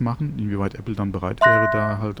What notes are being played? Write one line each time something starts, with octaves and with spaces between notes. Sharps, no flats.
E5 C6 F#6 A#6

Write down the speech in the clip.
machen, inwieweit Apple dann bereit wäre, da halt